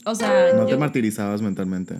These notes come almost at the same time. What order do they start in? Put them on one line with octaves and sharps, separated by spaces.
A#4 C4 F#4